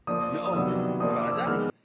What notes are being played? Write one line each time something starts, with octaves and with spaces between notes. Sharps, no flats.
F3 A#3 D4 D#6
D#6
C3 D#3 F#3 B3 D4 E6
F3 A#3 D4 D#6
D6
E6
D#3 G#3 B3 F6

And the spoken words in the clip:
מאוד, אבל עדיין,